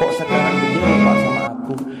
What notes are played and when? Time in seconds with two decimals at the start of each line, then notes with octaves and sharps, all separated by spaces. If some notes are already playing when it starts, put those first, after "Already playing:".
Already playing: B4
0.28 C#3 F#3 A3 A4
0.80 E2 C#3 G#3 C#5